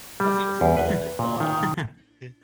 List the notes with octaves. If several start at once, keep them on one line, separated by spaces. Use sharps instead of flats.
G3
E2
B4
A#2
D#3